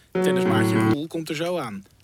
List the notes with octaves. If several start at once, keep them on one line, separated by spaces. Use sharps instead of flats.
F#3
A2
A2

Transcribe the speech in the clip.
tennismaatje Roel, komt er zo aan.